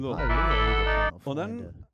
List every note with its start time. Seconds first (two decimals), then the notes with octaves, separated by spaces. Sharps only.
0.18 G#1 A#4 B4
0.29 E3 E4 D5 E5
0.50 A4
0.66 F#5 B5
0.86 D#4 D5